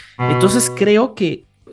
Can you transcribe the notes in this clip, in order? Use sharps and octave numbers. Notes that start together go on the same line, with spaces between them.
B2